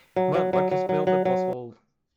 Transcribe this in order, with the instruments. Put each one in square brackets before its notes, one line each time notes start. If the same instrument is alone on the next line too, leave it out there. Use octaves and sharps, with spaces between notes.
[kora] F#3
F#3
F#3
F#3
F#3
F#3
F#3